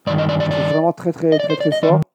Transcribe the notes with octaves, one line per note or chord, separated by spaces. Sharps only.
G2 D#3 D5
D#5
D5
D5
D5
D#5
D5
C5
D5
D#5
D#3 D5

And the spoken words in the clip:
je, trouve vraiment très, très, très, très fort.